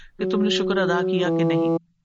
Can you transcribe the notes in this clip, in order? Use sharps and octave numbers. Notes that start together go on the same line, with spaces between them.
F#3
E3